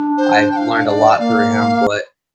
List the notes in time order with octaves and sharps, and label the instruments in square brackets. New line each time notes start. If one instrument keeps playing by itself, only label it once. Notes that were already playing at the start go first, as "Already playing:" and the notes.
Already playing: [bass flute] D4
[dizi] C5
G5
F5
D5
[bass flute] A#3 [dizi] F5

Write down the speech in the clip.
I've learned a lot through him, but